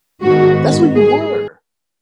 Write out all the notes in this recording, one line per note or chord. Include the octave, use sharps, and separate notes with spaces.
G#2 D#3 B3 F#4
G#4